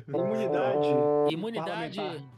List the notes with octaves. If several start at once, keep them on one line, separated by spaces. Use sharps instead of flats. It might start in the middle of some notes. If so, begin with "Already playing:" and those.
D3
C3
D3
C3
D3